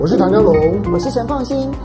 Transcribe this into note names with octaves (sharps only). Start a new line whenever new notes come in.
C4 C#4 E4 F4 G4
C3 G3 D4 D#4 F4 A4
A1 F2 D#6 A#6 C#7
G#2
A1 F3 F4 C6
G#5